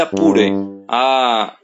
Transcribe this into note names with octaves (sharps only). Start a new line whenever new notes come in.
G2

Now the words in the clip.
apure a,